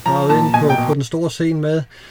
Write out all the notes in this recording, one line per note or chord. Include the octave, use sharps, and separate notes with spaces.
F3 A#5
A#2 A5
B2 G#5
G5
B2